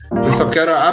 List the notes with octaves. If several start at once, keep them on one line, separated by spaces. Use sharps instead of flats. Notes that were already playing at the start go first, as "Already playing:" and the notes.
A#2 G3 A#3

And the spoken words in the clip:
Eu só quero a tá.